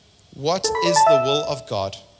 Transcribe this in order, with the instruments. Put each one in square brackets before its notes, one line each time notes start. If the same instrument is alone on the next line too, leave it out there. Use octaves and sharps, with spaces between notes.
[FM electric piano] A4
B5
D5
A5
E5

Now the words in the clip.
what is the will of God,